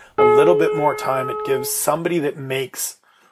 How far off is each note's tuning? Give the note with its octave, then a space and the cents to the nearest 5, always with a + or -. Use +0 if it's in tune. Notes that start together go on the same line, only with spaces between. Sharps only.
G#4 +40